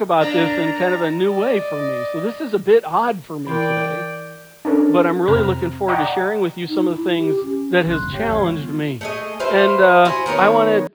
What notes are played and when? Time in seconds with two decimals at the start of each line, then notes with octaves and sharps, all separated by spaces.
0.21 A#3 D4 A#5
1.19 D5 D#5
3.47 E3 E4 A#4 D5 G5
4.65 C#4 D4 A4 A#4
5.28 F2 C3 A#5 F6
5.88 D5 D#5 F#5 G5 A#5 C#6
6.69 D#4
6.91 E4
7.18 G4
7.43 C#4
7.87 B1 C#3 B5 C6 F#6
7.99 F#1 E2 G#2
8.12 B2 B3 G4 C#5 F5
8.26 C2 F#2 E3 C#4 F5
8.40 E3 G#3 A3 C#6
8.58 B3 F4
9.01 A3 G#4 D#5
9.40 F3 B4 C5 E5
10.05 E4 F#4 G#4 C5
10.26 D#3 B3 A#4 C#5